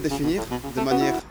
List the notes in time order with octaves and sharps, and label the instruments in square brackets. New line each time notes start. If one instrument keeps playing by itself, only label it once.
[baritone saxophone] C#3
B2
A2
B2
C#3
A3
[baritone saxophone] B3 [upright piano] F#4
[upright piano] E4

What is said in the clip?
définir de manière